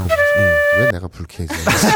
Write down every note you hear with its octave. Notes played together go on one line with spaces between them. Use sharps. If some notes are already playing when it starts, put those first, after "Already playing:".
E5
D5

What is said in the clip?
그렇죠. 예. 왜 내가 불쾌해지?